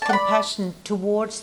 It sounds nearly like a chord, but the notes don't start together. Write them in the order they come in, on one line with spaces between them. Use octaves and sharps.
A5 D5 F#5 B5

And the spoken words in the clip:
compassion towards